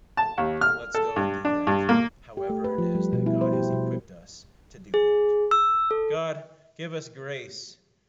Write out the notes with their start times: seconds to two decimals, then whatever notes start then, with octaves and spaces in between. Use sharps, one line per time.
0.17 A5
0.38 D#2
0.61 F6
0.95 A4
1.16 G2
1.45 D4
1.67 G2
1.89 A#3
2.37 G4
2.50 A3
2.64 B4
2.78 F3
2.95 G3
3.13 B2
3.26 E4
3.41 C5
3.53 G4
3.73 B2
4.94 G#4
5.51 E6
5.91 A4